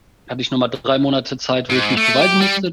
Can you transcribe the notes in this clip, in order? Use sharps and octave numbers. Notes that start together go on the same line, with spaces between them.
G#2
A3
G4
G3